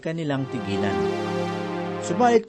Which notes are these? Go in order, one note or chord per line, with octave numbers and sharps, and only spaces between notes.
G#2 F3 G4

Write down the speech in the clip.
kanilang tigilan. Subalit